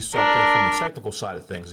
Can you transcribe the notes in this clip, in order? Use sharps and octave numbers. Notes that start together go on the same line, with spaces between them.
D4 A#4